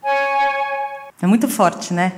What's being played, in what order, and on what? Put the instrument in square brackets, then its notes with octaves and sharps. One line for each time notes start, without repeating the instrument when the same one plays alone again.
[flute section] C#5 G#5